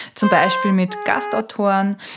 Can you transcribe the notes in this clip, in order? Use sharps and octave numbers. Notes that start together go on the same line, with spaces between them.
C5
G#4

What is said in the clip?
Zum Beispiel mit Gastautoren